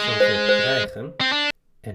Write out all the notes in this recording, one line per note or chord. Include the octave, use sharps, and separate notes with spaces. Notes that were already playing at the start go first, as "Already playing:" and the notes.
Already playing: G#3
C5
C5
C4
D4